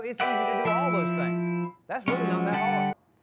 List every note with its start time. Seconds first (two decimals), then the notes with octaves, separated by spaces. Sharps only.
0.20 G4 B4 D5 E5 F#5
0.65 F3 E4 E5 E6
2.08 F3 F#3 G#3 C#4
2.52 D3 G3 A4 F#5 F#6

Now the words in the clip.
It's easy to do all those things. That's really not that hard.